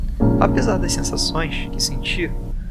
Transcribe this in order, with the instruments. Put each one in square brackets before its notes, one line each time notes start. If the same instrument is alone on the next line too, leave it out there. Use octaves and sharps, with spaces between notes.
[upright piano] A#1 G#2 A#3 C#4